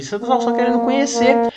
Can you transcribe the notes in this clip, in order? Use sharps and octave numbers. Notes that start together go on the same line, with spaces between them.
A#3
A#3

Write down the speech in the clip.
Você tá só querendo conhecer.